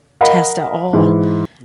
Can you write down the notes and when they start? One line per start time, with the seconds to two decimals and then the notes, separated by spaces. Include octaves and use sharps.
0.21 A#4 D#5 F5 F#5 B5
0.93 G#2 E3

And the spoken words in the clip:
test at all.